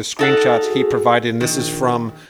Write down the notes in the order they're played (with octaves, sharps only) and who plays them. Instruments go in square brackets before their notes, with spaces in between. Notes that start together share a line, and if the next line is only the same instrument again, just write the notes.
[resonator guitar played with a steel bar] D#4 A4 F#5
[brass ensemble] F#4 G#4
[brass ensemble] A#1 [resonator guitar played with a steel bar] D#3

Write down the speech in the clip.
screenshots he provided, and this is from